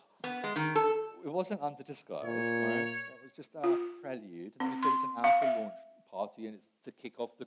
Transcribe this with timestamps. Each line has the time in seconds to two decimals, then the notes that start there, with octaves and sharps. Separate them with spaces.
0.24 B3
0.44 G#3
0.56 D#3
0.75 A4
2.24 A#2 C#5
3.64 F4
4.60 C4
4.83 C6
5.24 F5
5.42 E5